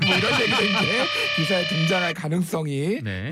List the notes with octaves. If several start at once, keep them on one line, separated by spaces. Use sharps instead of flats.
D5 D#5